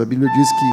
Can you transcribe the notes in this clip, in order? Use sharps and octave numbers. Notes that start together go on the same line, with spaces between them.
A5